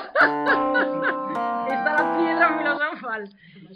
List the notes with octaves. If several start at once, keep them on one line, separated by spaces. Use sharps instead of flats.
D3
C4
A#3
G5
E3